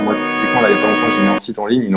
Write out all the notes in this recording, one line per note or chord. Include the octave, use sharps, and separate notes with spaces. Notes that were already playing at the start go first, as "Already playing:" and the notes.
Already playing: D#3 F#3 B3 D#4
C#5